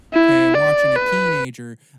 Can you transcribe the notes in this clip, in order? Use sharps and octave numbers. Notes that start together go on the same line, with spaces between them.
E4
D5
B4